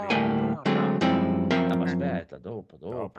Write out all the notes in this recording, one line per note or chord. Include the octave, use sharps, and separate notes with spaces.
D2 A2 G3 A3 A#3 G#5
D3 F#3 G#3 A3 C4
F#2 F3 G3 G#3 C4 E4
F#2 F3 C4 A#4 E5